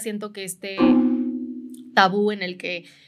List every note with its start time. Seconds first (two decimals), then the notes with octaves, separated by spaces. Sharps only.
0.77 B3 C4 D#4 F4 C5